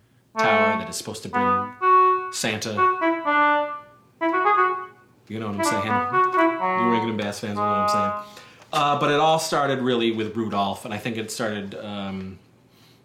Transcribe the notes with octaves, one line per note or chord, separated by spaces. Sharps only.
A3
B3
F#4
F#4
E4
D4
E4
F#4
G#4
F#4
E4
D4
B3
F#4
F#4
E4
F#3
G#3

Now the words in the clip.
tower that is supposed to bring Santa. You know what I'm saying? You Rankin and Bass fans will know what I'm saying. Uh, but it all started really with Rudolph, and I think it started um,